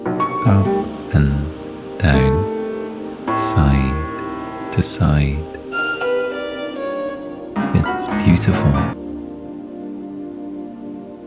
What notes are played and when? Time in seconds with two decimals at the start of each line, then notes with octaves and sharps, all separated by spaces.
0.06 B1
0.20 C#6
0.46 A3
0.65 G3
2.14 A3
3.28 A2
5.74 F6
6.05 B4
6.35 D5
6.79 C#5
7.56 C2 C#3
7.84 F#4 B5 F6
8.08 C#2 G#2
8.29 A1 E4
8.52 D#2 A#2 C#4
8.74 E1 E2 C#3 D6